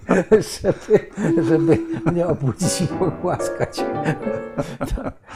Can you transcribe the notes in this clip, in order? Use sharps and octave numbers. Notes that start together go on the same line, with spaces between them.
E4
C#4 G4 B4
E2 G2 D#3 D4
F4 A#4 C5 C#5 D#5 D6
A3 B3 C#4 F4 G4 B4
A#2 D3 D5 G5
A#3 A4 C5 C#5